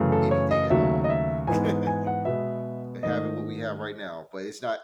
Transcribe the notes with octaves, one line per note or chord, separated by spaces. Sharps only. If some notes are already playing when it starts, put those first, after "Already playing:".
Already playing: F#2 C#3 E3 A3
A4
C#5
D#5
D#2 C#3 F#3 A3 E5
D#5
E5
G#2 E3 G#3 B3 G#5
G#5
F#5
B2 G#3 B3 E5
G#2 D#3 A3 D#5